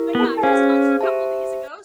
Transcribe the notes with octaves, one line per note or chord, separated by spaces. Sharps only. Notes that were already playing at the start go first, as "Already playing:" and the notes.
Already playing: E4 G4 A#4
B3
C#4 G#4 C5 F5
G4 C5 E5 A5